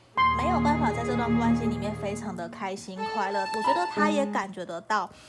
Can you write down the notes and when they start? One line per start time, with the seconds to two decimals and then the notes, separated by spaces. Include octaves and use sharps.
0.18 D#2 A#2 G#4 C6
2.98 A4
3.32 A5
3.64 A#5 B5
3.97 G#3